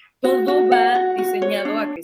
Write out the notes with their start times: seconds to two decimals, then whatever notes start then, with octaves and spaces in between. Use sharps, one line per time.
0.24 F#4
0.48 F#4
0.72 F#5
0.95 F#4
1.18 F#4
1.42 C#5
1.65 D4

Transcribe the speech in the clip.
todo va diseñado a que